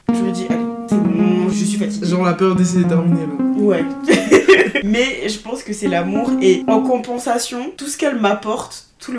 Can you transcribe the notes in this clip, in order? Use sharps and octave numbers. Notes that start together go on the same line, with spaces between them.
A#3
A#3
G#3
F#3
G#3
F#3
F#3
F3
C#4
C4
C#4
C#4
C#4
C4
C4